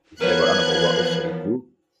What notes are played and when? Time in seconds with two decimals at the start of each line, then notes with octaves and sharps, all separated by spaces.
0.21 E3 F3 B3 A#4 B4 C#5 F#6 G#6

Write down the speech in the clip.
Istilah Quran apa wa usyribu